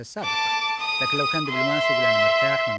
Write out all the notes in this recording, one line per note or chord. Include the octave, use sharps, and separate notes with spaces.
A5 D6
D#6
E5 C6